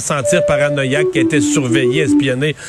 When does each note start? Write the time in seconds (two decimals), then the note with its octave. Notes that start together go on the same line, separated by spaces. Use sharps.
0.23 D5
0.96 F#4
1.14 E4
1.33 D4
1.69 E4
1.82 F#4
1.94 G4
2.06 D4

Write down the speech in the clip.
sentir paranoïaque qui était surveillée, espionnée,